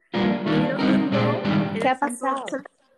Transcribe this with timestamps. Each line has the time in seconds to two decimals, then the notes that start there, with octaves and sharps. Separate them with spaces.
0.14 G3 A#3 D4 F4 A#4
0.46 D#3 G3 A#3 D4
0.79 G3 C4 D#4 A#4
1.12 A#2 G#3 D4 G4 D5
1.44 G#2 D#3 G3 D4 G4